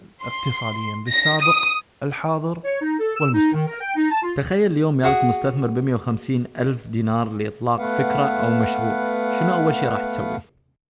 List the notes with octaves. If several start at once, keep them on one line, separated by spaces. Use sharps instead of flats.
C6
A#6
D#6
C#5
D#4
A4
E6
D#4
D#3
A#4
G5
D#4
A5
F4
F#4 G#4 F#5
A3 B3 B4 F5 F#5